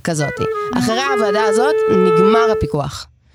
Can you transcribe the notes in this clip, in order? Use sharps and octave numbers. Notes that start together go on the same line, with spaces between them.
B4
A4
G#4
B3
F#4
G#4
G#4
A4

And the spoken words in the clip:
כזאת. אחרי הוועדה הזאת, נגמר הפיקוח.